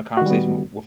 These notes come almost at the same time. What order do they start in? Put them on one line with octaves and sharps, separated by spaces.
F#4 D#3 G3 B3